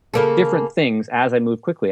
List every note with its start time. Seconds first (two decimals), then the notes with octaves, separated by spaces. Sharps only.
0.14 C#3 A#3 A4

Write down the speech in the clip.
different things as I move quickly.